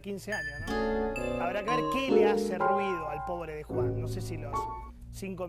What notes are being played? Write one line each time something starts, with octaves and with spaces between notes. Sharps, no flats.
A6
A3 C#4 D4 F#4 G#4
B2 C5 D5 E7
D#3 C#5 C6
G#3 A#3 D4 F#4 G#4 A4
C#5 G5 G#5 B5 C6 F6
A1 F#4
A5 C#6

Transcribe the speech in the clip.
15 años, ¿no? Habrá que ver qué le hace ruido al pobre de Juan. No sé si los 5